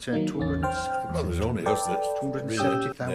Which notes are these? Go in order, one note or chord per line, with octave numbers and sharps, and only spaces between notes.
D#3 F#3 A#3 D#4
A1 E2 C#4 A6
C5 G5 F6
E2
A4 B4 D5 G5
A#2 C#4 G4 D#6 E6 G6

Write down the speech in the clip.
turned 200 and, I think Well, it's there's only us that's two hundred and seventy really,